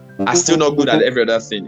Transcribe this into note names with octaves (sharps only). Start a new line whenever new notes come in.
G2
F3
D#3
D3
D#3